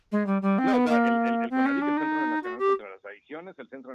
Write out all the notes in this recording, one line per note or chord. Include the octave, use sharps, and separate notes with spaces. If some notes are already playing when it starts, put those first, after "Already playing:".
G#3
G3
G3
C4
B3
A#3
C4
C#4
D4
D#4
F#4
G4